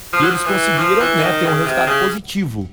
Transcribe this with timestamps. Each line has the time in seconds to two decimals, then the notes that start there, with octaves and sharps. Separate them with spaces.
0.13 F3
0.22 F#3
0.30 F3
0.46 E3
0.78 F3
1.00 E3
1.23 D#3
1.45 C#3
1.66 C3
1.87 C#3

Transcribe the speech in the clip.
E eles conseguiram, né, ter um resultado positivo.